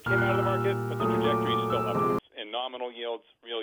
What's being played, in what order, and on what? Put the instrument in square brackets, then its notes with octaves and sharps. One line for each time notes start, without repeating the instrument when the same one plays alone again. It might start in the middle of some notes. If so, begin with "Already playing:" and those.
[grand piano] A#2 G3 F6
F#6
E6
E6
A#2 F#3 A3 D#6
D6
D6
E6
C3 F3 G#3 D6